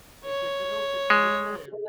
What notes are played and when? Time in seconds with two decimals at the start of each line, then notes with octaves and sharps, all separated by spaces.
0.25 C#5
1.10 G#3